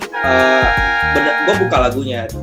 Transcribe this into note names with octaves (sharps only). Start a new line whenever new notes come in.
A#4 F5 G5 G#5 A#5